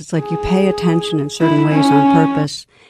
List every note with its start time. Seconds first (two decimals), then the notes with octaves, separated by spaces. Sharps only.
0.19 G#4
1.41 E4
1.72 C#4